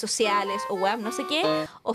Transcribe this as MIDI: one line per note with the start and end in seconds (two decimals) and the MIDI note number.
0.24 0.40 54
0.24 0.40 63
0.24 0.40 88
0.46 0.66 72
0.46 0.66 82
0.75 0.94 69
1.04 1.32 66
1.04 1.32 86
1.43 1.62 51
1.43 1.60 72
1.43 1.60 75
1.43 1.60 78